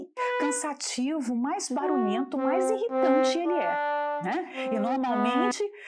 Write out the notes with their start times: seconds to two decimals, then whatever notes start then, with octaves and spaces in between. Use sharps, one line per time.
0.18 B4
1.82 F#4
2.37 C4
2.90 C4
3.45 D4
4.55 C4
5.09 B3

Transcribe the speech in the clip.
cansativo, mais barulhento, mais irritante ele é. Né? E normalmente